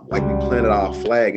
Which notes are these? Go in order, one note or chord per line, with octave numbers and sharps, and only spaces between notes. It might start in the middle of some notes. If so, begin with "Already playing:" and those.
C#2 G3 F#4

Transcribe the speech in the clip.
like we planted our flag